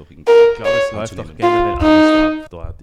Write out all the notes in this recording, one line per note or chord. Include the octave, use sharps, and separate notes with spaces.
A#4
C#5
F4
D#4